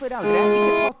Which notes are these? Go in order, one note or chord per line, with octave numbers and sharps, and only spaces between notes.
G#3 F4
G#3
E4